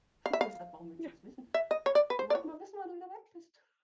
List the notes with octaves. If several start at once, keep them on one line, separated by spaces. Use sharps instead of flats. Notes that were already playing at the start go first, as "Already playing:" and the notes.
F5
E5
F5
E5
D#5
C#5
D5
B4
C5
D5
C#5